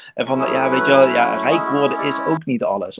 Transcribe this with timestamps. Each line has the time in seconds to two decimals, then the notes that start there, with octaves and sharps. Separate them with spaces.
0.24 F#3 A3 C#4 E4
0.39 G#4
0.55 A4
0.71 B4
1.50 G#3 C#4 E4 G#4
1.66 F#4
1.82 G#4
1.98 D5
2.14 C#5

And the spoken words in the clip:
En van, ja, weet je wel, ja, rijk worden is ook niet alles.